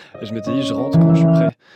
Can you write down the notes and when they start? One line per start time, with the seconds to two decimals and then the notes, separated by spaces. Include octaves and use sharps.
0.14 D#5
0.46 C#4
0.78 A#4
0.93 E3
1.09 E5
1.28 F6